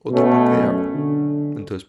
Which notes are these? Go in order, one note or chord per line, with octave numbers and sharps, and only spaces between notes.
B2 A3 C#4
F#2
D3